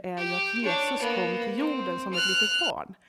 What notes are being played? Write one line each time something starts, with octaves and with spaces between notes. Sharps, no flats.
G4
D4 C#5
A#3 B3
C4
F6 F#6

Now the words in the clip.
är ju att Jesus kom till jorden som ett litet barn.